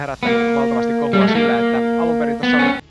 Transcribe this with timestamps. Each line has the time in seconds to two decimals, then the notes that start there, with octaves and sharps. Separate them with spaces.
0.23 B3
0.26 A#3
1.13 G3
1.21 G#3
1.28 A3
1.35 A#3
2.43 B3
2.59 C#4